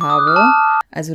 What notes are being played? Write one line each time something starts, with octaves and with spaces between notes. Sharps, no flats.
D6
D#6
F#6
F6
A5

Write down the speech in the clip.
habe, also